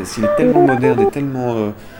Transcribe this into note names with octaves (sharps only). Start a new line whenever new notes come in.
D5
B3
F4
G5
A4
G4